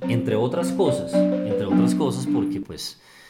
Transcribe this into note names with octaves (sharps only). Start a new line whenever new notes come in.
F#3 C4 C5
B4
F#3 C4 C5
D5
F#3 B3 D4 D5
C5
B4
F#3 B3 D4
G3 D4